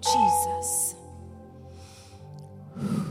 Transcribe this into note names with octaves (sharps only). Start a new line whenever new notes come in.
B4 G#5 A5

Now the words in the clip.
Jesus